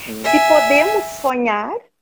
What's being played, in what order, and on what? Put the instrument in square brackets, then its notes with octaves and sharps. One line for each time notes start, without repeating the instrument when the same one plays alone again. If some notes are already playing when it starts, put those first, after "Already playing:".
[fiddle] E5 G#5